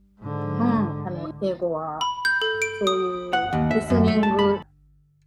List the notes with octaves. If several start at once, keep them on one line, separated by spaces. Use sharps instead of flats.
G#2 D3
B5
G6
A4
D7
D#6
F#5
D#2
E5
F#2
A3
A5
B5